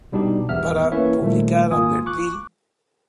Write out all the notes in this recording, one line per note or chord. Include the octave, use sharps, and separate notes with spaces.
B2 G3 D4 D#4 G4
A1 E2 B3 E5 F6
A#3 C#4 E4 B4 C#5 E5
A#2 D#3 F3 G3 A3
G#1 A#3 F4 G#5 D#6
C#6 D6 F#6